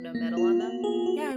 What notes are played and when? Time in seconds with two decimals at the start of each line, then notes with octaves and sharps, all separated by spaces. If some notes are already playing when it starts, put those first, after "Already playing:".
Already playing: B3
0.15 A#3
0.37 F4
0.60 F#4
0.84 G#4
1.06 F#4